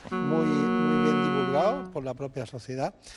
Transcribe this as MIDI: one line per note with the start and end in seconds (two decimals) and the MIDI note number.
0.12 1.98 54
0.12 1.53 58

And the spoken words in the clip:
muy, muy bien divulgado por la propia sociedad,